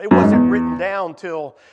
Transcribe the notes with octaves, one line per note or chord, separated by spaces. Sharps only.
F#2
G#2
E2